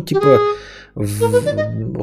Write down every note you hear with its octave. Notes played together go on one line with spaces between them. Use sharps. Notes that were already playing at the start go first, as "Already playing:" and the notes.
G4
G#4
A#4
B4
D5
D#5